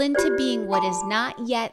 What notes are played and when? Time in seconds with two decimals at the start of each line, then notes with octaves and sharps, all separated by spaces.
0.15 F4 G4 C5 D5
0.72 A5 B5 D6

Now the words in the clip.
into being what is not yet